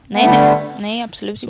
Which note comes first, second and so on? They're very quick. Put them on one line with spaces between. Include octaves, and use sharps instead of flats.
B3 A3 G3 D3